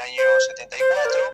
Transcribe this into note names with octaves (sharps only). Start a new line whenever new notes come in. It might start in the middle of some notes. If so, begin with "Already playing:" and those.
C5
C5
D5
A#4
C5